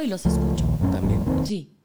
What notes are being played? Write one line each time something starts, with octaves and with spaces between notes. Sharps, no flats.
C#2 F3 A3
A#1 D#2
D1 F#2 A2 C#4
G#1 F2 A2 G3
F1 D#2 D#3 C4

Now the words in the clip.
y los escucho. También. Sí.